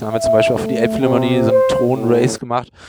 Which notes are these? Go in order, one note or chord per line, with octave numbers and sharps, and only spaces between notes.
E5
A3
C3
C5
A2